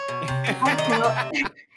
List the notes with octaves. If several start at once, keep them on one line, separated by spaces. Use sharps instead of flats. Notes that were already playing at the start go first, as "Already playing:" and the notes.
Already playing: C#5
B2
C3
F#3
D#3 D5
D#5
A3
D5
C3 E5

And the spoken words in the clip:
I follow,